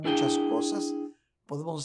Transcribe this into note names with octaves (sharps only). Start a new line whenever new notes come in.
D4 E4 G#4 G5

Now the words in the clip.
muchas cosas, podemos